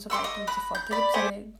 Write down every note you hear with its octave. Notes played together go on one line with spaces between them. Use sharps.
G4 C6 C#6 E6
D#5
B5 F#6
G6
D5 B5
A3 G4 G#4 C5